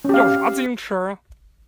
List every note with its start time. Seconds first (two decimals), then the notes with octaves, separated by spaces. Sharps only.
0.05 C#4
0.09 G4
0.14 F5